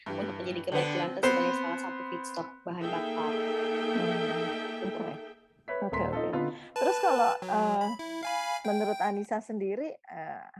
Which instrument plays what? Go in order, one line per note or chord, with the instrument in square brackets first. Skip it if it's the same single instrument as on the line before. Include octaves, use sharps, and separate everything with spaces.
[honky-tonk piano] G2 E3 G4
[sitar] D3 B3 [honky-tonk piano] C5 G5
[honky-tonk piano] C4
[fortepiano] B3 C4 C5
[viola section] A#3 D#4 G#4 A4 E5 G5
[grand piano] B4 C#5 E5 B6
D#1 A#3 A#5 C6 B6
D#4 F4 A4
D3 B3 D#4 F4 A4
[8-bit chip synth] B4 A5
F#3
B5
E4
F5 G#5 B5
G5